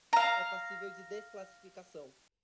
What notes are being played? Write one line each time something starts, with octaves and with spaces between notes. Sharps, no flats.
F5 A#5